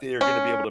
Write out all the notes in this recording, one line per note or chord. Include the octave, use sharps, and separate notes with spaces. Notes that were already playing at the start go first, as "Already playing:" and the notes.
C#4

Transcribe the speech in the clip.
they are going to be able to